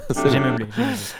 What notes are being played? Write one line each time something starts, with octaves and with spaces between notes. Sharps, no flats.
C3 F#3 A3 D4 G4